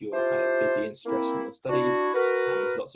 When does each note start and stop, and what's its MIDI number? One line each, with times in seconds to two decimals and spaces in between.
0.12 0.86 53
0.12 0.86 64
0.12 0.86 65
0.12 0.86 67
0.12 0.86 72
1.05 1.46 58
1.05 1.46 60
1.05 1.46 64
1.68 2.10 62
1.68 2.10 64
1.68 2.10 66
2.14 2.77 66
2.14 2.77 70
2.14 2.77 71